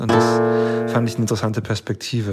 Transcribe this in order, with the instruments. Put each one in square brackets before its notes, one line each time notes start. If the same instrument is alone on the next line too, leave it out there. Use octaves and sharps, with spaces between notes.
[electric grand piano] A#2 [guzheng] E4 A4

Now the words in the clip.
Und das fand ich eine interessante Perspektive.